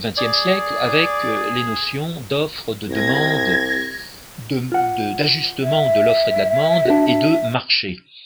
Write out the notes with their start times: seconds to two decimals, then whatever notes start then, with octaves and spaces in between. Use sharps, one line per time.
0.18 G#4 D5
2.88 C2 G#6 A#6
4.72 F4 F#5
5.62 E5
6.85 D4 F#4